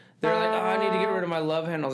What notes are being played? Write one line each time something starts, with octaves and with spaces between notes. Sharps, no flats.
A3
A3